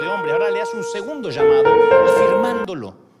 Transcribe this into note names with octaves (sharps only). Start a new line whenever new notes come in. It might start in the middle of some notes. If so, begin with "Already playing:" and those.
Already playing: A#4
A4
A#4
C5
C5